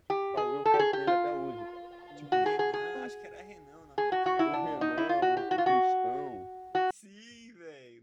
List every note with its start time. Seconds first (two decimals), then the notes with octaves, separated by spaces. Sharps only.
0.10 G4
0.37 G#4
0.65 A4
0.74 G4
0.79 G#4
0.93 G4
1.07 F4
2.32 F#4
2.46 G#4
2.59 G#4
2.73 G#4
3.98 G#4
4.12 F#4
4.26 F#4
4.39 E4
4.54 D4
4.81 D#4
4.97 E4
5.09 F4
5.22 F#4
5.37 G4
5.51 F#4
5.58 F4
5.66 F#4
6.75 F#4